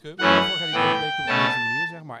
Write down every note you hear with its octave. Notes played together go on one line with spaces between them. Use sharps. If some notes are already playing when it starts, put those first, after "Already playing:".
F#2 E3 A3 C#4 F#5
A2 E3 B3 G5
B2 A3 C#4 A5